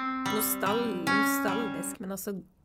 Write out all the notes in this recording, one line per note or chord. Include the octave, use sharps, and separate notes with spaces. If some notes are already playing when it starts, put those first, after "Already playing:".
Already playing: C4
G3
G3
C#4
G3